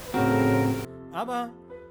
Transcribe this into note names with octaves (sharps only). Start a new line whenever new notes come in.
A2 C#3 C4 F#4 A#4